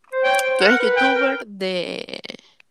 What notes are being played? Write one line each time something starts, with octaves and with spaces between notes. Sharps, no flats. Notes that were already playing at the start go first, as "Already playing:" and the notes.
C5
C#5 G5
C5
A#4 F#5
B4
B4 G5
A#4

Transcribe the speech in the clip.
tú eres youtuber de,